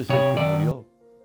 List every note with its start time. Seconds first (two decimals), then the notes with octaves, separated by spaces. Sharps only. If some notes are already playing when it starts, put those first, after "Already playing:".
0.09 C3 C#5
0.37 D#3 D5